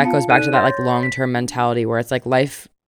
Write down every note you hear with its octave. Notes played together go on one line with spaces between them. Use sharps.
F4 F5 A5 C#7
D#4 A4 D5 F#6 D#7
C#5 C6 G6 A6 A#6
B6
D4